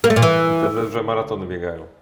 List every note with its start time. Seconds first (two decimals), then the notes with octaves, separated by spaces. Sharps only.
0.04 A#3
0.10 A3
0.16 A#2
0.22 E3